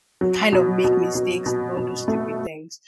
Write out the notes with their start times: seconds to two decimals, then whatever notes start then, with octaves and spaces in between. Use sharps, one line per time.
0.21 F#3
0.53 B2
0.84 B2
1.15 B2
1.46 B2
1.77 B2
2.08 A3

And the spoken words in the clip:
kind of make mistakes, don't do stupid things.